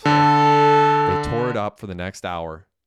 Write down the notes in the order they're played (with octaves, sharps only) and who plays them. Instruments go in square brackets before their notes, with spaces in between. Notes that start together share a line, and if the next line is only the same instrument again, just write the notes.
[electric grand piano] D3 [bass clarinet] A4